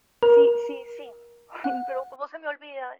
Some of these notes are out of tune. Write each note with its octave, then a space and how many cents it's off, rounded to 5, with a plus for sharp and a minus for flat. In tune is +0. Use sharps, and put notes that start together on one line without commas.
A#4 +25
F#5 -25